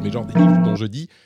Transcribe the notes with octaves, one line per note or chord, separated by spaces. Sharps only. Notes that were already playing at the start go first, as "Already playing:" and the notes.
Already playing: D#3 G#3 B3
F3 B3 D4